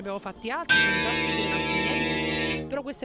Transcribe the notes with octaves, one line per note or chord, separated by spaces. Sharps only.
D#2 E3 A5 G6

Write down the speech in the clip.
abbiamo fatti altri, sono già usciti alcuni inediti, però questo